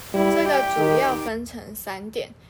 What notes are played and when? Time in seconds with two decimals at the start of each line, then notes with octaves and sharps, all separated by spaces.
0.14 G3 E4
0.46 G4
0.78 D#3